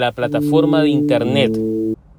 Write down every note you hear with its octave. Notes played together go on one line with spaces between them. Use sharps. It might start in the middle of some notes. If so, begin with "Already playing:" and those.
D3
A2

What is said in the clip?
la plataforma de Internet